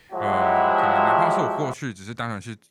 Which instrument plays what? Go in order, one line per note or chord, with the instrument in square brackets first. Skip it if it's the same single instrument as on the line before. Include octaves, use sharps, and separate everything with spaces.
[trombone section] F3 F#3 G#3 E4 F#4 G4